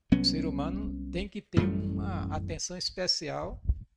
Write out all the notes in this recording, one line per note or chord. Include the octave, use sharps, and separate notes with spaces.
C2 F#3 B3 C#4
A1 F#2 G3 A3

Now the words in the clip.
O ser humano tem que ter uma atenção especial